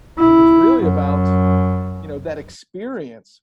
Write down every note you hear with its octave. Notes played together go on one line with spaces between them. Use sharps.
E4
F#2